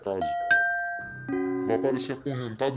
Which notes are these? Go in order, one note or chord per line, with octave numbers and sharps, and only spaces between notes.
F5
G6
C#4 F#4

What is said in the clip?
casa. Vai aparecer acorrentado